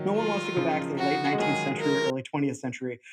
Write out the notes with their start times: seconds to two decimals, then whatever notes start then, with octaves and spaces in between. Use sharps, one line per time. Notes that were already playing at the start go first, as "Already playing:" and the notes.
Already playing: D#3 F#3
0.16 F4
0.57 C#3 F3
0.98 F#4
1.33 G#3
1.39 D#3 F#3 G#4
1.80 A#4